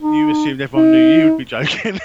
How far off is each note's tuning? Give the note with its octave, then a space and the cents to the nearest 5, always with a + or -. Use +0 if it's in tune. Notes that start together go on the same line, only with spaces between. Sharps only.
D#4 -35
D#4 +40